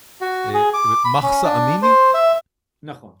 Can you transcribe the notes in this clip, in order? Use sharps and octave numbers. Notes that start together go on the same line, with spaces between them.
F#4
G#4
D6
B5
C#4
D4
C5
E5